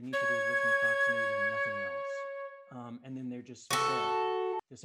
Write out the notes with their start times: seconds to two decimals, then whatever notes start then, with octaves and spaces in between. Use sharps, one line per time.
0.13 C#5 G#6
3.71 F#4 A4